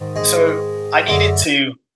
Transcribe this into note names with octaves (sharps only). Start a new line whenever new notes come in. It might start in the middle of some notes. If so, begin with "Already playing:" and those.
Already playing: G#2 D#3
G#3
F#2 D3 G#3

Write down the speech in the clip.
so I needed to